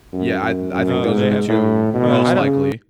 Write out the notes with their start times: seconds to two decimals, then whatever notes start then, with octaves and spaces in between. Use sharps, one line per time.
0.13 F#2
0.43 F#2
0.73 F#2
1.04 G#2
1.49 A2
1.94 B2
2.40 C#3